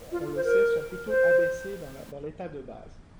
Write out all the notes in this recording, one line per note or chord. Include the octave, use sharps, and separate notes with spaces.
F4
C5
A#4
C5